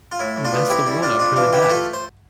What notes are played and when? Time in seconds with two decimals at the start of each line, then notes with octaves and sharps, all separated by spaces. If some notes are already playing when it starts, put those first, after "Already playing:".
0.12 F4
0.19 A2 E4
0.36 A2
0.45 D4 F4
0.53 B3
0.70 C4 E4 G4
0.86 G3 E4
1.02 G3 D4 F4
1.19 F2 D4 F4
1.36 E3 D4 F4
1.53 E3 E4 G4
1.62 B4
1.69 A3 F4 A4
1.93 C5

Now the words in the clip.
messed the world up really bad.